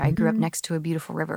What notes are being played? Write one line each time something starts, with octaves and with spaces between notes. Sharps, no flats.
C#3
E3
A3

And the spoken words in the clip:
I grew up next to a beautiful river.